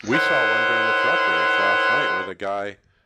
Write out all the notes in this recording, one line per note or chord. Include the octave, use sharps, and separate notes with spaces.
D#3 E4 C5 C#5 F#5